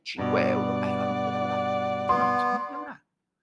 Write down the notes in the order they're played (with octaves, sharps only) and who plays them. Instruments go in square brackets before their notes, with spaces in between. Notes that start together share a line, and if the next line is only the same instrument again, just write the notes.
[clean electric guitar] G2 B2 [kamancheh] D5 F#5
[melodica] B3 [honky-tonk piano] C6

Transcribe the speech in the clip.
5 euro. Eh no, non puoi lavorare. Come non puoi? Non puoi lavorare.